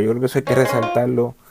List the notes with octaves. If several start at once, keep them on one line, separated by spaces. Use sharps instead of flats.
C#4 C5 C#5 D#5
G#3 C#4
F4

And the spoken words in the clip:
Yo creo que eso hay que resaltarlo